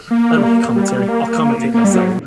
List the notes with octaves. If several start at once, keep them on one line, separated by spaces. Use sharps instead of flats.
A#3
G3
A#3
G3
G3
A#3
A#3
G3
F#3